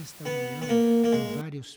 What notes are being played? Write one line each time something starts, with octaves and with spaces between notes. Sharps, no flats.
B3
B3
A#3
A#3
G#3